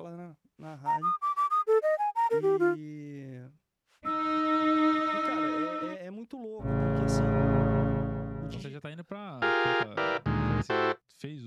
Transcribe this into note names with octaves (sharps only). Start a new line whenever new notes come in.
A#5
D#6
D6
D6
D#6
A4
D#5
G#5
A#5
A#4
G4
F4
D#4 E6
A1 C#3
F4 G4 G#4 A#4 F5
E4 G4 A#4 B4 D5 F5
D2 A#2 D#3 G#3
E4 F#4 G4 A4 C5